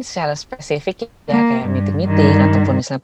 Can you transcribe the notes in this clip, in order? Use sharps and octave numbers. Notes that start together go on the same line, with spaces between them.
A#3
G2
G2 D#3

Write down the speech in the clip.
secara spesifik ya kayak meeting-meeting ataupun misalnya